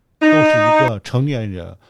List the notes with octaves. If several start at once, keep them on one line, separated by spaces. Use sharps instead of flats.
D#4